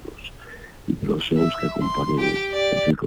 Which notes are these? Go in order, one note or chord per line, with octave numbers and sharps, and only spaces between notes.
E5
C6
G4 G5
G4 D5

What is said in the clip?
los, de los shows que componen el Circo